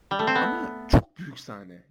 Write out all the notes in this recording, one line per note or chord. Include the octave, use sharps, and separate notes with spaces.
G3
A3
C4
B3